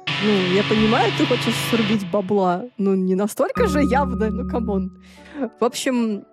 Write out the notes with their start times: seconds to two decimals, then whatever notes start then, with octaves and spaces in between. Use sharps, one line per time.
0.08 C#3 E3
3.55 D2 F#3 D#6